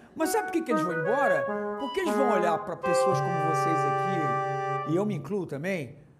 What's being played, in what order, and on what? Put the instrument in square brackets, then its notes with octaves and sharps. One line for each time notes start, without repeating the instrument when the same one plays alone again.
[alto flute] F#4
D#4
B4
C#5
G#3
B5
G#3
[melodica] G4 [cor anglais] C5
[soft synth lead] C#3 [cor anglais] D5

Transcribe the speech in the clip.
Mas sabe por que, que eles vão embora? Porque eles vão olhar para pessoas como vocês aqui, e eu me incluo também,